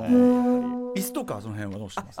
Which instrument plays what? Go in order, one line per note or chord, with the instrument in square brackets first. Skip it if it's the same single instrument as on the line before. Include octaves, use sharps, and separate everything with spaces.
[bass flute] B3